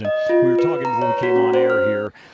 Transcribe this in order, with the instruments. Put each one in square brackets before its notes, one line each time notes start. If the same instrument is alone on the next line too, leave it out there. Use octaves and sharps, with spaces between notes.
[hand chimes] D#5
F4
B4
A#5
C#5
F#4
C#4
C5
F6